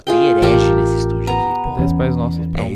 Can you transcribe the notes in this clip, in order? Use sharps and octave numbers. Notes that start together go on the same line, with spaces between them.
F4 G#4 G5
A1 G4 A#4 A5
B3 A#5
E2 C#4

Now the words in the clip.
tem herege nesse estúdio aqui, pô. Dez pais nossos pra É uma.